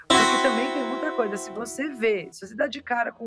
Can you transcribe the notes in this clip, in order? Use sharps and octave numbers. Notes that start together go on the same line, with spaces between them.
C4 E4 F#4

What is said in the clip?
porque também tem uma outra coisa, se você vê, se você dá de cara com